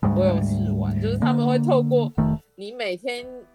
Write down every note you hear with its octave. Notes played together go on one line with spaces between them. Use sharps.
D2 G#2 G3 G#3
D3 A#3
F1 D#3 A3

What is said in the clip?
我有试玩，就是他们会透过你每天。